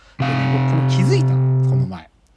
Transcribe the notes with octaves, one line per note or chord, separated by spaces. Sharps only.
C3 F5